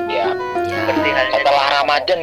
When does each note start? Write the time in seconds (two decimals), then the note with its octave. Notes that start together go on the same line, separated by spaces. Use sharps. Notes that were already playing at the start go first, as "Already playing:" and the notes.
Already playing: F4
0.09 A4
0.24 F#4
0.39 B4
0.55 F4
0.71 E4 C#5
0.87 A#4
0.96 D#4
1.02 B4
1.18 C5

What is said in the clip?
Hmm, ya. ya seperti halnya Setelah di- Ramadan